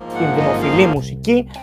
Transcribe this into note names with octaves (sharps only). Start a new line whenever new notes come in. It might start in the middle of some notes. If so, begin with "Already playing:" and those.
Already playing: G#2 F3 A#3
F#5
D#5
F5